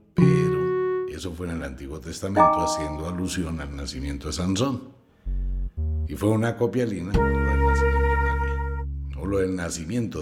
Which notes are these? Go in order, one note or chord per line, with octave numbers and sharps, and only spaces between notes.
C#3 F3 F#4
D#4 D#5 G5 G#5 A#5 D6
F#1
D#2
C#2 A#4